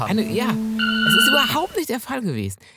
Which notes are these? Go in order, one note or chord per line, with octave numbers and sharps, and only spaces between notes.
A3
F6 F#6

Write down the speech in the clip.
Eine, ja, es ist überhaupt nicht der Fall gewesen.